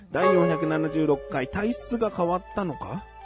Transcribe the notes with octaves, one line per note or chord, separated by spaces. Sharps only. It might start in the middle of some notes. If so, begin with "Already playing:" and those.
G#4 C#5